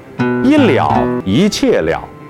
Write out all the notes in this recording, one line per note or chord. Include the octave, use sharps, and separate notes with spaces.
B2
A2
A2
B2